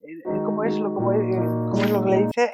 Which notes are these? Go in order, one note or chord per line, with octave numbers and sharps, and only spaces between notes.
D#3 G#3 D#4 F#4
D#3 G#3 D#4 F#4
A#2 A#3 D#4 F#4
A#2 A#3 D#4 F#4
A#2 G#3 D#4
A#2 G#3 D#4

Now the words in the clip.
¿cómo es lo, cómo es, eh, cómo es lo que le dice?